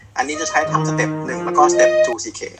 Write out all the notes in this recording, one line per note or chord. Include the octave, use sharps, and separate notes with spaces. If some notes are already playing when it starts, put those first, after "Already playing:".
D#5
D#3
F3
D#5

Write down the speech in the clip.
อันนี้จะใช้ทั้ง Step หนึ่งแล้วก็ Step 2 CK